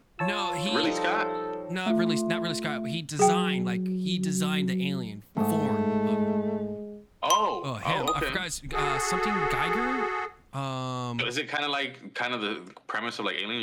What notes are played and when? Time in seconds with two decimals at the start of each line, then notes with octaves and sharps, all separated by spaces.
0.19 F4 C#5 A5 E6
0.83 F3 G3 D#4 A4
1.86 A3 F4
3.19 F#3 G#4 G5
5.37 E2 G#2 G#3 A3
7.30 C6
8.08 D#6
8.73 F#4 G#4 A4